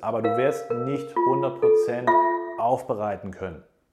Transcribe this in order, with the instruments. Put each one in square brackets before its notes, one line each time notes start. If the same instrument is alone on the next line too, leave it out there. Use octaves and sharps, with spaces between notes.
[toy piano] A#4 F5
A#4
F4
A4
F4 E5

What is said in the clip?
aber du wirst nicht 100% aufbereiten können.